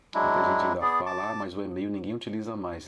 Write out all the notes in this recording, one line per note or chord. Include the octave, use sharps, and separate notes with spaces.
F#3 G#3 D4 E4
B3 G#4 D5
A5 D6